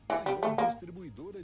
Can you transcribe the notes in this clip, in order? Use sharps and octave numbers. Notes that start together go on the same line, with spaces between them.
E3
G3
A3
A#3